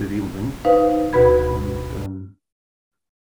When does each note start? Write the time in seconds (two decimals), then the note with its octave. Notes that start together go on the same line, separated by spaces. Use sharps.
0.65 D#4 B4 C5 F5
1.13 D2 B2 F#4 B4 B5 G#6